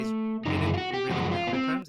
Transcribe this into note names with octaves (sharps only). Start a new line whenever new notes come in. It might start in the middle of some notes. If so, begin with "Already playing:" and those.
Already playing: A3
F#2 C#3 D#4
E4
F4
F#4
G4
F#2 C#3 F3 G#3 F#4
F4
B3
C4